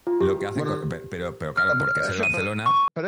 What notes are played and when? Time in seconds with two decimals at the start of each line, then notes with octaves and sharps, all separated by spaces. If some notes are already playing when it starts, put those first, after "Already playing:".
0.07 F4
0.21 G4
1.57 F6
2.23 D#7
2.66 C#6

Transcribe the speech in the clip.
lo que hace, Bueno, pero, pero claro, porque es el Barcelona. Pero